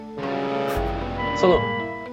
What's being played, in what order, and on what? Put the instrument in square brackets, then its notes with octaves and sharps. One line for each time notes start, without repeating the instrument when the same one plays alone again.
[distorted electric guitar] C#2 G3 [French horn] C#3
[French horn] A#3 [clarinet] B5